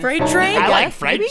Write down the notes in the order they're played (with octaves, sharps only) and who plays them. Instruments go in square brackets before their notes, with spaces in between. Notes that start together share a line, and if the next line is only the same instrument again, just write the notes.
[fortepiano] C2 D4 D#4 C#5 A5 A#5